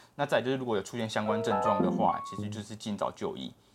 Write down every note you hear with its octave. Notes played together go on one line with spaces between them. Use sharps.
A#4 E5
B4 D#5 F#5 G#5 A5 E6
C5 D#5 A5 D#6
F3 G3 A3 B3 C4 F4
C#6
G#2